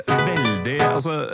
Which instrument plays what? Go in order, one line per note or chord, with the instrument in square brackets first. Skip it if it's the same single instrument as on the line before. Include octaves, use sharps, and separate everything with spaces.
[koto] B2 G#3 B3 F#4
B4
B4
D5
B2 G#3 B3